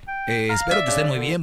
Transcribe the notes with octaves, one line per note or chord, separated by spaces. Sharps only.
G5
F5 A#5
D5 E5
C#3 D4
A#2 D3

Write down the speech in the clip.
eh, espero que estén muy bien.